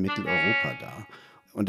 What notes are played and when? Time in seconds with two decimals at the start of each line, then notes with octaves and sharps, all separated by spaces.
0.08 D4
0.26 C#4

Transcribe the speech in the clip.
Mitteleuropa da. Und